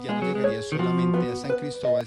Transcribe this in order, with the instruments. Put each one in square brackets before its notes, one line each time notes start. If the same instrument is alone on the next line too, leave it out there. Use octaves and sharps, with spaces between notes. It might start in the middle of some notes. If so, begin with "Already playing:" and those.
Already playing: [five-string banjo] B3
[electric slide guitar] G#3 [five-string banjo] G#4
[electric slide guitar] F#3
G#3
[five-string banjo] C#5
[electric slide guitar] D#3
[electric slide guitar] F3 [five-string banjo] F#4
[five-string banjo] B3
B4
D#5